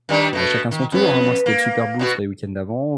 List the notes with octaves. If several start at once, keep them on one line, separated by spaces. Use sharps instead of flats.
D#3 G3 D4
B2 A3
D#3
F2 B3
A#3
B2 D4 F#4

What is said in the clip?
Bah, chacun son tour. Hein. Moi c'était le Super Boost le week-end d'avant.